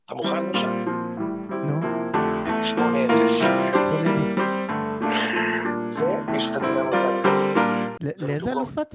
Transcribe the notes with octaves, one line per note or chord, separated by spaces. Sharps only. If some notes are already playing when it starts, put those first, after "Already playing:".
E3 G3 C4
A#2 G3 C4 F4
A#2 F3 C4
A2 E3 G3
G3 C4 E4 G4
C3 F3 A#3 E4
F2 D3 A3 D4 G4
E2 E3 A3
A#2 F3 A#3
A2 E3 A#3 F4 A#4
C3 E3 G3 C4 F4
G3 D4 G4 C5
E3 G3 A#3
G3 C4 G4 C5
G2 D3 A3
A#2 A3 D4 F4
A#2 F3 A3
A#2 G3 D4
E2 D3 A3
E2 C3 E3 A3
G2 D3 G3 C4 E4
G3 C4 F4 A#4 D5
D3 G3 C4 G4 A#4
A#2 G3 D4 F4 A#4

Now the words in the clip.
אתה מוכן, משה? נו. 8-0. סולידי. ויש לך דינמו זאגרב. לאיזה אלופת?